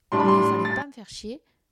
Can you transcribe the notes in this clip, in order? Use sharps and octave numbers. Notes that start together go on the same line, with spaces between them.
A2 G3 D4 C6
B5
C6
A6